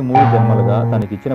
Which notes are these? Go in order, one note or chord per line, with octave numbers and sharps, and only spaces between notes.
A#2 G5